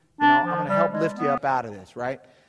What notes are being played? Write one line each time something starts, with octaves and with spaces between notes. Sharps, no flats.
D4
F3
G3
G#3
B3